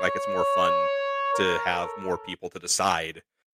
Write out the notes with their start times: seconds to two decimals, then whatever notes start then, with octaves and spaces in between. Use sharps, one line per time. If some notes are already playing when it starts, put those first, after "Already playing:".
Already playing: C#5
1.34 A#4
1.74 A4